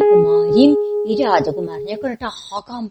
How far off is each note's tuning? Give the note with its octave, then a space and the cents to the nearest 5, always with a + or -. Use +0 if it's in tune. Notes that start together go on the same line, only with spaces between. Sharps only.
G#4 +0